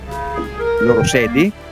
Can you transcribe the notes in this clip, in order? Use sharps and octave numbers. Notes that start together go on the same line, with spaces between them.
C#3
G#4
A#4
A#4
G5
D5
A#3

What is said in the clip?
le loro sedi,